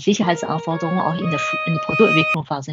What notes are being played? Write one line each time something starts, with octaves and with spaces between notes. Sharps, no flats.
A#4
C#5
D#5
D#5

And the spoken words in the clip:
Sicherheitsanforderungen auch in der, in der Produktentwicklungsphase,